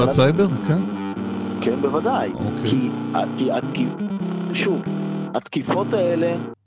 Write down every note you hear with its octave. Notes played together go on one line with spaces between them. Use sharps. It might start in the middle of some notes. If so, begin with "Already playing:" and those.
Already playing: F2
F2 G#2
G#2 C3
G2
G2
G#2
G2
G2 A#2
A#2 D3
C3 D#3
D#3 G3
G#3
G3
F3 G#3
D#3 G3
A#2 D3